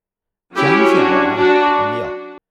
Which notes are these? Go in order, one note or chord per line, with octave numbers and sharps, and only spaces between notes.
F#3 C#4 E4 G4
D4 F#4
D4 F#4